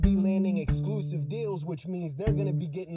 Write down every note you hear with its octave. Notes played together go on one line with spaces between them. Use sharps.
G3
D3
D3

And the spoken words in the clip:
be landing exclusive deals, which means they're going to be getting